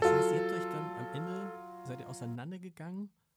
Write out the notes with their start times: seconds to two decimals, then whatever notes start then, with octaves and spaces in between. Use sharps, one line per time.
0.02 F#3 F4 A4